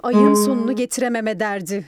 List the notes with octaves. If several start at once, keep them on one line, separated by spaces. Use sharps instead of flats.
G#3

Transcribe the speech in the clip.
Ayın sonunu getirememe derdi.